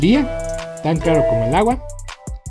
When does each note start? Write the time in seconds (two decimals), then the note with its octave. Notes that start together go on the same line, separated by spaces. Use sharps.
0.14 E3
1.01 E4 A#4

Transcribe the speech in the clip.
día, tan claro como el agua.